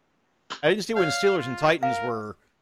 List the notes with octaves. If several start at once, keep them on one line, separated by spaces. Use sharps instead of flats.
C#5 D5 F5 C#6
F4
A#4 F5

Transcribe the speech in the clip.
I didn't see when Steelers and Titans were